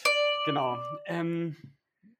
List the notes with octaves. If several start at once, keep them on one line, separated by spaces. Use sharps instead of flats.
D5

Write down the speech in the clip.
Genau. Ähm,